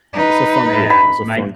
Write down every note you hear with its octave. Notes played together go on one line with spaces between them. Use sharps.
D#4 B4
B5